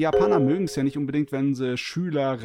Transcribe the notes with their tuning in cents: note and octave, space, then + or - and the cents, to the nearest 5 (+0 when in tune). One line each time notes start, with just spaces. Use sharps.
G#4 -5 C5 +0 F#5 -45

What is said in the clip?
Japaner mögen es ja nicht unbedingt, wenn sie Schüler